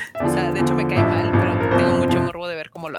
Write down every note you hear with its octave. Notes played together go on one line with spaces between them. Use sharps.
E5
E2 D3 F3 D5
E2 D3 F3
A1 G2 F3 E5
A1 G2 F3
A#4
G1 F2 C3 F3 C5
C3 F3